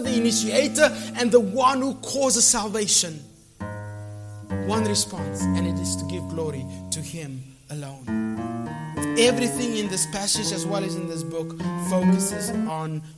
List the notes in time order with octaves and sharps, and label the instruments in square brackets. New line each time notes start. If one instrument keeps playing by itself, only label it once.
[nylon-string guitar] A2
G#2
G2
G#2
G2
F#2
A2
A#2
D#3
D3
C#3
D3
D#3
D#3
E3
F#3
F3
F#3
F#3
G3
G#3
A#3
A3